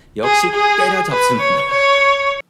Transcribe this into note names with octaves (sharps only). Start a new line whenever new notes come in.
G#4
G#4
B4
C#5
C#5